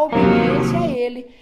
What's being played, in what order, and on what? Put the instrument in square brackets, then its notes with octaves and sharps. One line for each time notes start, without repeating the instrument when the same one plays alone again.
[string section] D#2 F3 F#3 [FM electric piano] C3 A#3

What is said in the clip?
obediência a ele.